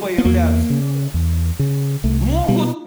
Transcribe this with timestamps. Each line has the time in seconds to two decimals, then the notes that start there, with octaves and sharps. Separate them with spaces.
0.18 B3
0.25 E2 A#3
0.70 C#3
1.14 E2
1.59 C#3
2.04 C2 A3
2.48 B2 G3